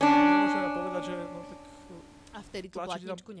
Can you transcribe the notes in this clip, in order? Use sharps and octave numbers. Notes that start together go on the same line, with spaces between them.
C#4 D4